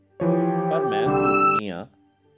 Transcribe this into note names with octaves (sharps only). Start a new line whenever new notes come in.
E3 F3 G4 C#5
C2 D3 G3 E6